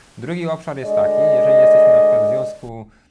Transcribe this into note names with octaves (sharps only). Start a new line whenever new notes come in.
D2 G#3 D5 D#5